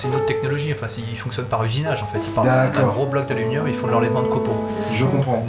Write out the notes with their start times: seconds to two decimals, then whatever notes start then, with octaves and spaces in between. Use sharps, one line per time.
0.04 G#4
0.11 A4
1.86 G#4
2.15 E4
2.44 D4
2.73 D4
3.02 C#4
3.30 A3
3.60 B3
3.84 A3
3.88 B3
4.17 A3
4.46 G#3
4.76 G#3
5.05 F#3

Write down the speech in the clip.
c'est une autre technologie. Enfin, s'ils fonctionnent par usinage, en fait. Ils partent d'un gros bloc d'aluminium et ils font de l'enlèvement de copeaux. je comprends.